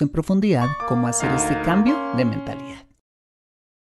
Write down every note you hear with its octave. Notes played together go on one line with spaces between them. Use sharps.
D5 C#6 A6
A#3 D6
D2 D#4 F5
C#4 C6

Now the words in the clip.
en profundidad cómo hacer este cambio de mentalidad.